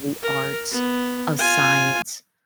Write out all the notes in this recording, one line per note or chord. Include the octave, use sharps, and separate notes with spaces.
A#4
B3
F4 G#5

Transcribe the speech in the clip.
the arts, of science,